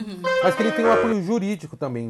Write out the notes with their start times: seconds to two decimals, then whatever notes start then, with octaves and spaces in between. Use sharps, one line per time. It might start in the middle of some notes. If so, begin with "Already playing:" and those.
0.24 C5
0.41 C4
0.57 D#4
0.82 F#2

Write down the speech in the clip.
Uhum. mas que ele tenha um apoio jurídico também.